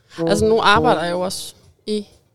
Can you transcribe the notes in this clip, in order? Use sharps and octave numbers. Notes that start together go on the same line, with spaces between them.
E3
D#3